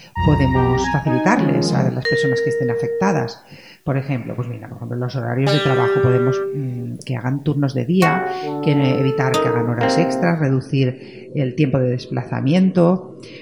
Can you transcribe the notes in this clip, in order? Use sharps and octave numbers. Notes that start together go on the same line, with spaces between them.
B1 F2 A#5
G4
G#5
D#4 G#5
D#3 F3 G#3 C#4
C#3
A#4
G3
B1 C#3 F#4 G4
D3 A4
D#4 A#4
C3 A#3 C4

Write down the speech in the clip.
podemos facilitarles a las personas que estén afectadas. Por ejemplo, pues mira, por ejemplo, los horarios de trabajo podemos mm, que hagan turnos de día, que evitar que hagan horas extras, reducir el tiempo de desplazamiento.